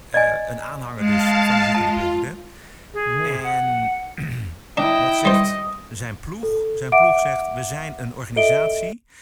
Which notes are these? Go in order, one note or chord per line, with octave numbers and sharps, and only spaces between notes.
D5 D#5 G#5
G#3 F5 A5
F4 A5
G#4
F#5
D4 E4 D#5 G5
G3 C5 D#5
A4
E5 F#5 D6 D7
A4 D#5 E5 D7 G7